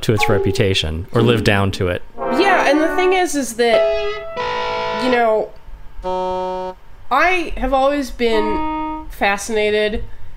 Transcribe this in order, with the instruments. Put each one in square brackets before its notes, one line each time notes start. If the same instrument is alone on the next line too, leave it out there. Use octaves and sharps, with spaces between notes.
[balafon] A4 F#5 G#5 C#6
F#4 G4
G3 A3 B3 D4 G#4
[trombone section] E2 C3 E3 A#3 C4
D4 F#4
[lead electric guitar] G#4 [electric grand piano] E5
[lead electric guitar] A4 B4
[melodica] F#3
[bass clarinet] D#4